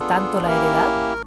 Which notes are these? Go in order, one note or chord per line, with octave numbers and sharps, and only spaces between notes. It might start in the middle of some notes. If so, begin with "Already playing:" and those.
Already playing: B3 D4 F4 G#4 A4
A#3 C#4 E4 G4 A#4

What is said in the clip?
tanto la heredad?